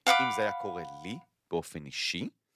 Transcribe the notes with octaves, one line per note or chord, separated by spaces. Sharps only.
F5 F#5 B5 D6